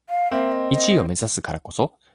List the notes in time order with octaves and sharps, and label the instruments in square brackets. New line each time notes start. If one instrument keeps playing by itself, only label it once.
[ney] F5
[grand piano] A#3 C4 [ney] E5
[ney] D#5
D#5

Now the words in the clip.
1位を目指すからこそ、